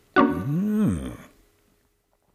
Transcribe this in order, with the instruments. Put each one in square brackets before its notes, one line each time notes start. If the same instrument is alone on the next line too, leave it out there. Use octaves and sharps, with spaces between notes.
[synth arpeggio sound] A#3 C#4 D4 F#4